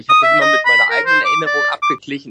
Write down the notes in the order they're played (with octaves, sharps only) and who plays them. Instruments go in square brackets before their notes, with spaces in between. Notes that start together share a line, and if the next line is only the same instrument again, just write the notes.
[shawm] D#6
E5
D#5
B5
A#4
C5
D6
D5
D6